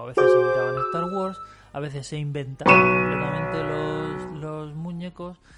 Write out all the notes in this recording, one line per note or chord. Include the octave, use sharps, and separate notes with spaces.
F#4 G#4 C5 D6 G6
E6
B1 B4 C#6 D#7 E7